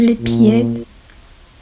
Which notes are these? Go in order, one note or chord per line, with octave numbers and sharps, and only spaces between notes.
A#2